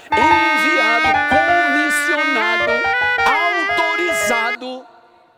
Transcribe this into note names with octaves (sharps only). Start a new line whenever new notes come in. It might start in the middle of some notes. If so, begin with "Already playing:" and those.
D#4 A5
A#5
A5
G5
D4 G#5
G5
F5
D#4
F4
D5
A#4 D#5
G5
B4
G#5
A#4 G5
G#4
G4
G#4 F5
E5
D#5